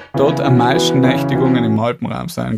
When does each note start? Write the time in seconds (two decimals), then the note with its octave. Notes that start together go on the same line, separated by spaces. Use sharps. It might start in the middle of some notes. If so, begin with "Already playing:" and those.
0.14 C#3 E3 B3 E4
0.44 E3 C#4 F#4
0.73 E3 B3 F#4
1.03 C#3 E3 C#4
1.33 E3 C#4 F#4